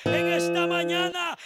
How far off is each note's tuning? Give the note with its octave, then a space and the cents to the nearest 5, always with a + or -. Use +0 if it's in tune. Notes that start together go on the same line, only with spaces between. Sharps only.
F3 -35 D#5 +45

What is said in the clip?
en esta mañana.